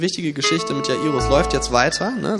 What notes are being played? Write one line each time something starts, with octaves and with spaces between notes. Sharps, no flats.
G#4
A3
A1 F#5
A6